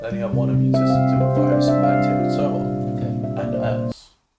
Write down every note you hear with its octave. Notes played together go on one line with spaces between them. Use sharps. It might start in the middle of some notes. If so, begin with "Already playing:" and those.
Already playing: D5
G3
C3
C3
C4 E5
F5
C3
C3 C5
D4 C5
D5
D4
E5
G3
F5
G3
F4
G3
A#2
A#2
A#2
A#2 E5
A#3 D5
C5
A#2
C5